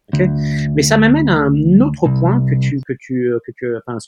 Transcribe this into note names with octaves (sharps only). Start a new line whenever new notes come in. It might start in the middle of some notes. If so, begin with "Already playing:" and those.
D2
C2